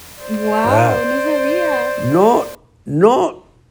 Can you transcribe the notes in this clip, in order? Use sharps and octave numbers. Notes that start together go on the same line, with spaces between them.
C5 D5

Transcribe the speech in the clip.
Wow, Ah. no sabía. No, no,